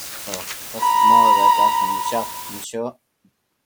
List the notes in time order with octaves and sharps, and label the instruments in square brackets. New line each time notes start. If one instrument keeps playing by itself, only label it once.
[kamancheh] A#5 B5